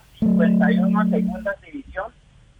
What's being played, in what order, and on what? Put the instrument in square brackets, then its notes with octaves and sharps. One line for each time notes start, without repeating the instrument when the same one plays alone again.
[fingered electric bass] F#3 A3